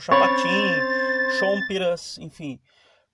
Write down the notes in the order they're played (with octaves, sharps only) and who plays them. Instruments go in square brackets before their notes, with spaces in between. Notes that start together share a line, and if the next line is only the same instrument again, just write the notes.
[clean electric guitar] C4 C#4 B5 [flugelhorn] C5 [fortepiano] C#5 [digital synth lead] A6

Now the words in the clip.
Chapatin, Chompiras, enfim.